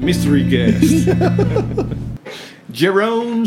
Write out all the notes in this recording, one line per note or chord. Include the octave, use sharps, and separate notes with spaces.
A#1 E2 A#2 F3 D4
D#1 C#2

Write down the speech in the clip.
mystery guest. Jerome